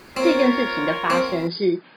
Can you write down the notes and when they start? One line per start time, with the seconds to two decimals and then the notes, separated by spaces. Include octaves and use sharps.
0.16 C4 F4 A#4 C#5
1.10 C4